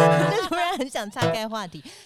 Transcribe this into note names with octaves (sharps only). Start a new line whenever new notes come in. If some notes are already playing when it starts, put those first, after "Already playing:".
Already playing: D3 E3
E3